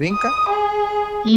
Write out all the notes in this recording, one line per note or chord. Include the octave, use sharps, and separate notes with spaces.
D#6
G#4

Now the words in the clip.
tinca? Sí,